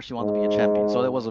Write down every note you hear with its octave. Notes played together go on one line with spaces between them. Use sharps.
G#2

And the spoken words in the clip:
she wanted to be a champion. So it was a